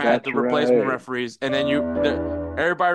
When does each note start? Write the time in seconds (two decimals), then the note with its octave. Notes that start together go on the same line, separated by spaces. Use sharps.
1.49 E2 D5
1.96 D4 E4 B4 D5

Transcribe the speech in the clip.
had the replacement right. referees, and then you the everybody